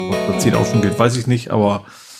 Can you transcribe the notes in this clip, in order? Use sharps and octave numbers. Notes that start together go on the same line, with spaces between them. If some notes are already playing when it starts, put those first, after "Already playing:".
Already playing: F#3
A3 B4 D#5
F#3
A2 B4 D#5
G#3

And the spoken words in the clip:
Aber bei 10 mhm. auch schon geht, weiß ich nicht, aber